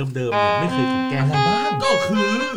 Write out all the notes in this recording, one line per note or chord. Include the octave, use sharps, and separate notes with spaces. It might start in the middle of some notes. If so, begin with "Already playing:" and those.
G#3
C4
G#4
C#5
C5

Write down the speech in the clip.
เดิมๆเนี่ยไม่เคยถูกแก้อะไขไรบ้างก็คือ